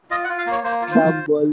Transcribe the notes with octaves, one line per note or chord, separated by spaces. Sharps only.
F4 D#5
F#5
F4
F5
A#3 C#5
A#3 C5
F4
C5
F4